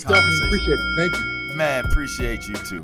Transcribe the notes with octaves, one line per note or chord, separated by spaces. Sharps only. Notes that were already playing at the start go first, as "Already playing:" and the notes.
F6 C#7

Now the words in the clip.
stuff. Appreciate it. Thank you. Man, appreciate you too,